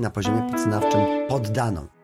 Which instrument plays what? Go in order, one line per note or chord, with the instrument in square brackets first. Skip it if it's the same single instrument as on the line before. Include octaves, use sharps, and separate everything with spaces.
[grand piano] B3
E4
[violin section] D4 [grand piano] A4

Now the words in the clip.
na poziomie podznawczym poddaną.